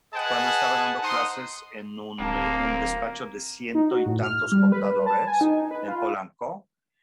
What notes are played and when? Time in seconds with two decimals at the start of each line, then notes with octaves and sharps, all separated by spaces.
0.14 G#4 B4 D#5 F#5 G#5 A5
1.03 D#4 C5 F#5 C6 D#6
2.19 D1 A#3 C4 A5
3.75 D#4
3.91 F#4
4.06 A2
4.23 F6
4.52 G3
4.72 B4
5.06 A5
5.27 G#5
5.41 D#4
5.71 B4
5.88 F4